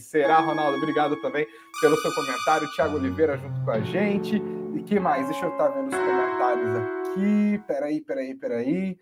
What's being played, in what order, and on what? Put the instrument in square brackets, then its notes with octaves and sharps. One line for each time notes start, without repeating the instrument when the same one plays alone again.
[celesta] E4 G#5 G#6 [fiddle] C#6
[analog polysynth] D6 D#6 F#6
[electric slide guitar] F#2
C3
D3 F3 A3 F#4 A4
[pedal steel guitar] C#4 C5
[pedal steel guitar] E4 C5 A#5 [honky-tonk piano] F#4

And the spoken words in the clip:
Será, Ronaldo? Obrigado também pelo seu comentário. Tiago Oliveira junto com a gente. E que mais? Deixa eu estar tá vendo os comentários aqui. Peraí, peraí, peraí.